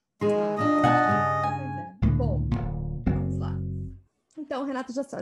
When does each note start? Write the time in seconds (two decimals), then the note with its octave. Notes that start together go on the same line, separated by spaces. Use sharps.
0.21 D#3 G#3 G#4 C6
0.57 D#2 A#2 D4 D#5
0.84 B2 F#5 G#5 A5
1.07 G2 A#2 C#3
1.43 G#5
2.02 C#2 A2 D3 A#3
2.51 D1 A#1 A#2
3.06 F#1 F#3 C4